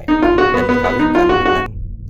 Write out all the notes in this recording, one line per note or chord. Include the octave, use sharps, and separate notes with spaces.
D#4
F4
F#4
B3
B3
B3
D#4
F4
F#4
F#4